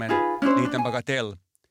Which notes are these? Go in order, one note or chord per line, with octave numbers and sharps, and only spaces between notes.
D#4 F4 G#4 B4
C#4 D4 E4 C5
D4
G#5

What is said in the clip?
en liten bagatell,